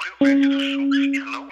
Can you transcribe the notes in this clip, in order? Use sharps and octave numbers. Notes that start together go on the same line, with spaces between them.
C#4